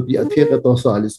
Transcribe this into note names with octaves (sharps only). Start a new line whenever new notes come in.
G4
D4
G#4
A#4